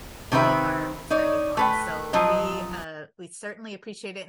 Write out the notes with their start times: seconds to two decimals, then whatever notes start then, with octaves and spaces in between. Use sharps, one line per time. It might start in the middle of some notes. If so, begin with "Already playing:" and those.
0.32 C3 D#3 C4 B4 E5
1.10 D#4 C#5 D5
1.57 A3 B4 G5
2.13 F3 F#3 D#5